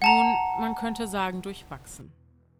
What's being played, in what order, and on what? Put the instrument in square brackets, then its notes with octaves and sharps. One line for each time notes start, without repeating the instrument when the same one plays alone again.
[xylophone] F#5 A5 A#5